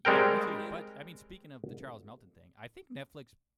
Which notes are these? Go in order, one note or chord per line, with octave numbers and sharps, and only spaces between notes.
G3 G#3 C4 A#4 G5